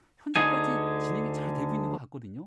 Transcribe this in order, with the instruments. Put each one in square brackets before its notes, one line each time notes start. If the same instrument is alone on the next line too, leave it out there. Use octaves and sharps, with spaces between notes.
[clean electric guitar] D2 D3 D#4 G#4 G#5